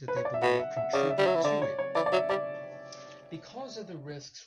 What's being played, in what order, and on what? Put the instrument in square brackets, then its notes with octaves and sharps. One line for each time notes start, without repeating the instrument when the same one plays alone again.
[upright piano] B4
C#5
D5
E5
[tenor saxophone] B2 [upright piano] F#5
[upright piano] E5
E5
[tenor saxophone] C#3 [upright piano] D5
[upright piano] E5
[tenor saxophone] G3
[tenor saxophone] F#3 [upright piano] E5
[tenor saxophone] E3
[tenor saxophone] D3 [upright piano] D5
[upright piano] C#5
C#5
[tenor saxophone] E3 [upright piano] D5
[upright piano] D5
[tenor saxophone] F#3 [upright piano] E5
[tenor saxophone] G3 [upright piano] D5